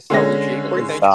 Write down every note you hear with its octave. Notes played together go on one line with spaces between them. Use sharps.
D3 G#3 C#4 A#6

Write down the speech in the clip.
saúde, é importante Exato.